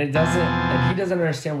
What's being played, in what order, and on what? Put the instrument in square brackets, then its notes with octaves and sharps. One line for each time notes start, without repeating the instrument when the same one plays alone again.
[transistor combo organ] E2 B2 F3 C4 G#5 A5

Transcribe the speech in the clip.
it doesn't and he doesn't understand